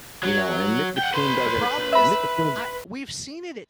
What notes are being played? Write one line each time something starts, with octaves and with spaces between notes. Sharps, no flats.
F#3
F#5 G5
B4 C6
E5 B5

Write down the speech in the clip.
You know, and Nick Batum does The problem is, Batum, I, we've seen it at